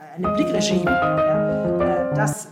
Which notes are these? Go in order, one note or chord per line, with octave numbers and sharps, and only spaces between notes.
G#3 D#5 D#6
F3
G#3
F3
C4 F5 F6
D#3 D#5 D#6
D#3 D#5 D#6
G#3
C4
F3
C4 D5 D6
C4
D3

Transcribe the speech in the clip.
einem Blickregime, ja, das,